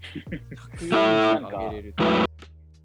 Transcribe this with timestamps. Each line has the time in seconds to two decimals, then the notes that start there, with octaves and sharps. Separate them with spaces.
0.92 A3 E4 A4 E5
1.99 G#2 F#3 A3 E4 B4